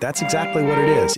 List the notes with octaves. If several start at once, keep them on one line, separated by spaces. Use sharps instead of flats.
G3 F5
G3 A#4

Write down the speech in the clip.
That's exactly what it is.